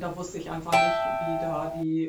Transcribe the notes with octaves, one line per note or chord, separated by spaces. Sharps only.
E5 G5 A5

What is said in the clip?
da wusste ich einfach nicht, wie da die